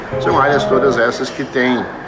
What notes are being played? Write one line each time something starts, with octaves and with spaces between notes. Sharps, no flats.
C3 G#4 C5
G#5
C3 G5
G#3 F5
D#5
F3 B4 D5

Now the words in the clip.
São áreas todas essas que têm